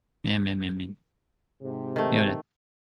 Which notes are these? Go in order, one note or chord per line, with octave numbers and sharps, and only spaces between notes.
G#2 C3
D#3 A3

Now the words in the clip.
bien, bien, bien. Piola.